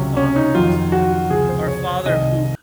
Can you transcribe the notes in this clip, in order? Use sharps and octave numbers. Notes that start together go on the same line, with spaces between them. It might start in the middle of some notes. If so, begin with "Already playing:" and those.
Already playing: C#2 C3 F#3 C#4
C#4
D#4
F2 D#3 F#3 F4
F#4
C#2 C3 F3 G#4
C5
C#5
C2 C3 D#3 D#5